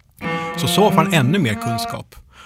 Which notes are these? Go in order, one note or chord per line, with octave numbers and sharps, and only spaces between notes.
E3
F3
G3
A3
A#3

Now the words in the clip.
Så så får han ännu mer kunskap.